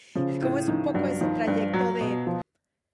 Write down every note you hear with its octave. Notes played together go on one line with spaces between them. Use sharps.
C#3 F3
A2
D#3 F3
G2 F#3
D#3 F3
G2
F#3
B2
F3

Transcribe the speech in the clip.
Y como es un poco ese trayecto de,